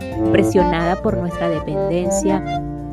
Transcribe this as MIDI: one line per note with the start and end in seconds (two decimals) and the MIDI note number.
0.11 0.49 45
0.54 0.71 62
0.78 0.98 75
1.04 1.19 46
1.29 1.61 74
1.68 1.89 55
2.00 2.19 55
2.20 2.35 63
2.45 2.56 77